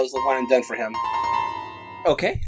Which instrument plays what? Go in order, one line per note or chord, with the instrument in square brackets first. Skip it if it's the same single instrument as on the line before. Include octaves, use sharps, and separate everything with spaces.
[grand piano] A#5 C6
A#5 C6
A5 B5
A#5 C6
A#5 C6
A5 B5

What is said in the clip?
was the one and done for him. Okay.